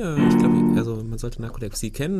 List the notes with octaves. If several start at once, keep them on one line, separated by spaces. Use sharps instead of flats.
D3 F#3 A#3 F4 F#4